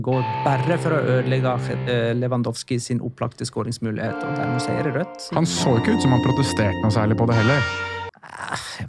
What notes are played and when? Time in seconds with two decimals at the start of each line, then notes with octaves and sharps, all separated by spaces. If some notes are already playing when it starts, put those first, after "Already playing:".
0.13 C2 A5
4.03 D3 A#3 C5
5.57 F#2 D3 F3 C4 D4 A#5
7.32 G3 A#4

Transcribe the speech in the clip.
går bare for å ødelegge eh, Lewandowski sin opplagte skåringsmulighet, og dermed så er det rødt. Han så ikke ut som han protesterte noe særlig på det heller. Jeg